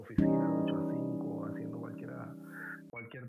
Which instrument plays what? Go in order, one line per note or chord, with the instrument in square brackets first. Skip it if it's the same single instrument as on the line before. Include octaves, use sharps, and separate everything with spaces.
[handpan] E3 G3 C#4 D#4